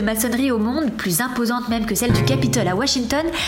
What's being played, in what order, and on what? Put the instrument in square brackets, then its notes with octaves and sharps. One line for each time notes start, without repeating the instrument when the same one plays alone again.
[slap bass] A#2 C#3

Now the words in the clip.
maçonnerie au monde, plus imposante même que celle du Capitole à Washington.